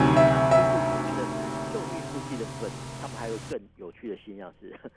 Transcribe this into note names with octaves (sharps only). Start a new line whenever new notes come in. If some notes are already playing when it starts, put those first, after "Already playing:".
Already playing: D2 C3 D#3 F#3 G#5
E5
E5